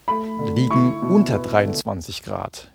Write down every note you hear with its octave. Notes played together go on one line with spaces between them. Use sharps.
A3 B5
D3
E4 C#6
B2
B3
D3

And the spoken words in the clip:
liegen unter 23 Grad.